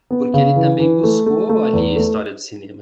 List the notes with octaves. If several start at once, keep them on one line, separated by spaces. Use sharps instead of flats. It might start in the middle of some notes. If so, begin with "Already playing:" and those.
B3
C#3
E3
E3
A3
A3
A3
E2
A3